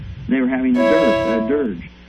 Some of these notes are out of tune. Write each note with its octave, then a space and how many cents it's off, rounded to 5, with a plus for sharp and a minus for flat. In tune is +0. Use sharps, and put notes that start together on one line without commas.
E4 +0 C#5 +0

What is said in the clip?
They were having a a dirge